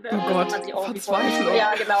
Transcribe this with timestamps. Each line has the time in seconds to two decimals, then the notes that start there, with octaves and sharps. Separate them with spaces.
0.14 C4 F4 G#4
1.16 A#3 D#4 G4 D#5